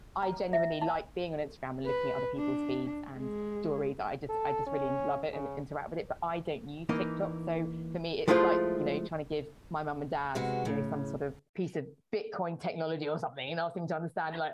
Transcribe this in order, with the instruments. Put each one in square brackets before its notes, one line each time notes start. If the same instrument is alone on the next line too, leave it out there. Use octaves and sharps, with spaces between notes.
[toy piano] A#5
E5
A5
[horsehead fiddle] B4
D4
G#3
[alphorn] A4
C#4
C#3
[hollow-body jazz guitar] E3 A#3 D#4
F3 G#3 A3 E4 F4 C5
[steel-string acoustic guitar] C3 G#3 B3 F#4
A2 C#3